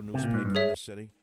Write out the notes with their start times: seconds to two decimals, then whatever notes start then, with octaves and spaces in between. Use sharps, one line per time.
0.14 C3
0.24 A#2
0.34 G#2
0.45 G2
0.55 G#4 C#5 E5